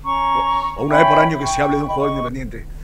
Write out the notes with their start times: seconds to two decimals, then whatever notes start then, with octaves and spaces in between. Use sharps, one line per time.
0.05 C#4 A#5 C#6
0.90 C#4 E5 G5 B5
1.42 G5 C#6
1.86 D#5 G5 B5
1.98 D#5 C#6